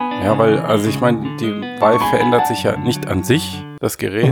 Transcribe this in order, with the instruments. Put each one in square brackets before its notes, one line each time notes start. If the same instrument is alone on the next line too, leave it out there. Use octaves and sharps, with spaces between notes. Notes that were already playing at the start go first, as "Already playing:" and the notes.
Already playing: [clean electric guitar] B3 [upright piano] G#5 B5
[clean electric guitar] D4
C#3
E3
G#3
C#3
D2
D3
G#3
B3
[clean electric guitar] A2 [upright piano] A5 C#6
[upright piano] C#6
[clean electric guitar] G#3 [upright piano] G#5 B5
[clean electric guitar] B3 [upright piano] G#5 B5
[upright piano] G#5
[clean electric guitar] D4 [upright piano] F#5 A5
[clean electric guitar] F#2
D3
F#3
F#2
F#2
D3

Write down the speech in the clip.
Ja, weil, also ich meine, die Vive verändert sich ja nicht an sich, das Gerät.